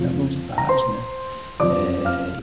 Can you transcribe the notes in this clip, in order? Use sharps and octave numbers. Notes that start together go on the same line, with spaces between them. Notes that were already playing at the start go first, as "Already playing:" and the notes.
Already playing: F2 F3
A#5
C5 C6
F2 C3 F3 D5 D6
F5 F6